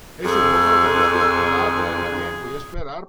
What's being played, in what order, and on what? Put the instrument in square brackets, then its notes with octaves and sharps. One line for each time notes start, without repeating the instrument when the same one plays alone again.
[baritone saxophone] F2 [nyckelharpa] G#4 [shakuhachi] A4